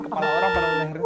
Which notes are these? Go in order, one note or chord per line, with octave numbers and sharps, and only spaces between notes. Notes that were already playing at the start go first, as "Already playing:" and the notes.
A#4 A5